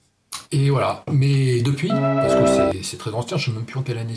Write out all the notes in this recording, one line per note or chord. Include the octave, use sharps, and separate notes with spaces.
C#3 E5
C2 G3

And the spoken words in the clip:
Et voilà. Mais depuis, parce que c'est très ancien, je ne sais même plus en quelle année